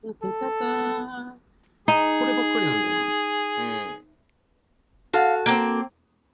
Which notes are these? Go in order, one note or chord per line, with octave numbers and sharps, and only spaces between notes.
A4
D#4 G#4
F#4 A4 F5
A#3 C4